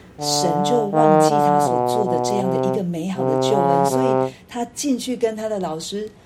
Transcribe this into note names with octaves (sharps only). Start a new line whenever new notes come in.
D3
D#3
D3
B2
B2
C3
C3
C#3
C3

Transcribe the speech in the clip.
神就忘记他所做的这样的一个美好的救恩，所以他进去跟他的老师